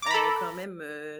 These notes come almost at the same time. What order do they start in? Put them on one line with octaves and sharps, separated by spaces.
D6 A#5 B5 A4